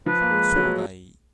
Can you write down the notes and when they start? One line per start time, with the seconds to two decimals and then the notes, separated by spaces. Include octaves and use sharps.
0.06 F3 B4
0.22 A#3
0.31 G#3
0.56 F#3